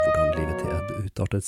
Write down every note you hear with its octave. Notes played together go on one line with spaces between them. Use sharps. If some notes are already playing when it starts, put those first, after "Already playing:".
Already playing: D#5
B2 F#3 A#3 C#5
D5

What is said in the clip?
hvordan livet til Ed utartet